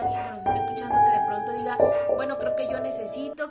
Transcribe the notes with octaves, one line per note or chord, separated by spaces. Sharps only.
F#5
G5
G#5
D5
D5
D#5
E5